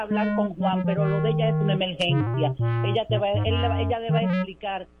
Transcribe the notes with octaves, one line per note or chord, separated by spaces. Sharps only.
G#3
F#3
F#3
F3
D#3
C#3
G#2
A#2
C3
A#2
A#2
G#2
F#2
D#3
F#3
F3
F#3